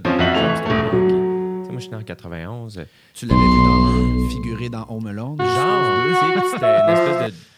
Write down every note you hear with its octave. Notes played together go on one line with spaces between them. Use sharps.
F3 C4 C#4
F2 F#4 E5 F#7
E3 A3 F7
C#6
D#1 A3
F#3
B1 C6
F#4
E5
F3